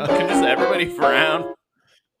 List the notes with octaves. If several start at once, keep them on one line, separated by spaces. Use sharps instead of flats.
D4 F4 G#4 C#5 D5
C#4 E4 F4 G4 A#4
E4 F#4 B4 C5
F4
E4 F4 G#4 C#5 F5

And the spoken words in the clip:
No. Can just everybody frown?